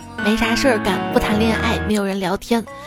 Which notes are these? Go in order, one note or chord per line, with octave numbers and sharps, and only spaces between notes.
A3 F#6
A2 G6
C#4
F#3
D#3
E2
E2 G#6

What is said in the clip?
没啥事儿干，不谈恋爱，没有人聊天，